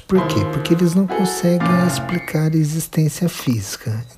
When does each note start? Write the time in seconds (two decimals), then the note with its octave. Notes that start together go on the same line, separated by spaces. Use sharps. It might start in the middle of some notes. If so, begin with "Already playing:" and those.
0.15 D#2 F3 E4 C6
1.08 E4 F#4 G#4 A4
1.60 F1 A2 C#4 F5 D6 A6
2.09 C7 C#7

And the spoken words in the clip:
Por quê? Porque eles não conseguem explicar a existência física.